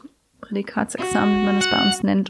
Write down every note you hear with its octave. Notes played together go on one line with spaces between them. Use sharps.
F#4
F#5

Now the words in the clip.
Hm. Prädikatsexamen, wie man es bei uns nennt.